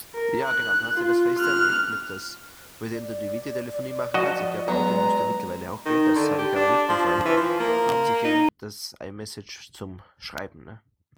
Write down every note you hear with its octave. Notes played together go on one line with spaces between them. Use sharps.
A#4
F#6
F4
F6 F#6
D5
F3 F#4 D#5
F#3 G#3 B3 A#5
D#3
D3
G4
D4
F3
F3
E3
F3
A#3
D#4